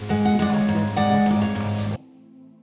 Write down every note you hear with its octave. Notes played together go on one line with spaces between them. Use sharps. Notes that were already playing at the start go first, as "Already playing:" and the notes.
Already playing: G#2
G#3 F#5
F#5
G#3 D5 F#5
C#5 F5
G#2
G#3 D5 F#5
G#2 D5
C#5 F5
G#2
D5